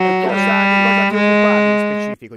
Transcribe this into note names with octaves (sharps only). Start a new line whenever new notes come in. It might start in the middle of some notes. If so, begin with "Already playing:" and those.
Already playing: F#3
G3
G#3